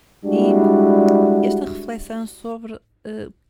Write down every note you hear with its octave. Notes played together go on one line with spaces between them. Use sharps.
G3 G#3 D4 E4 F#4